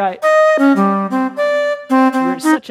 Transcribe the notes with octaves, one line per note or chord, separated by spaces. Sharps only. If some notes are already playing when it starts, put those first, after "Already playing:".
D#5
C#4
G3
C4
D5
C4
C4
D#4